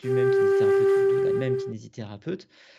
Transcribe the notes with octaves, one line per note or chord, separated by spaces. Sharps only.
G4